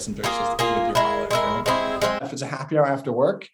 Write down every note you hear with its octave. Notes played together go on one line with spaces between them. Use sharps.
A#3 F4 G#4
A#3 F4 G#4
G#3 E4 A#4
G#3 E4 A#4
G#3 C4 E4 G#4
G#3 C4 E4